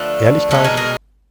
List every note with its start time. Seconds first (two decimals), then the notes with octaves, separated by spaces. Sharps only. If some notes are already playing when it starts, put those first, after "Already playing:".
Already playing: D3 F3 A3 A4 B4
0.51 B2 G#3 A4 B4
0.64 G#4 A#4
0.77 G#4 A#4